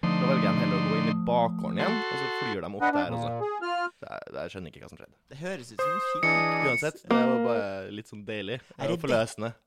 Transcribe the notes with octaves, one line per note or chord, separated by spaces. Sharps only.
D3 F3 A3 D#4 C6 D#6
F#4 A4 C6
D4 B4 D#5 F#5
D4
A#2
G#4
F4 F6
C5 D#6
E3 D4 G#4 D#5 C#7
A#3